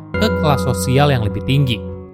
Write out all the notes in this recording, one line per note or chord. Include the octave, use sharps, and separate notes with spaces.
F2 F#3 B4 F6 C7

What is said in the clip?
ke kelas sosial yang lebih tinggi.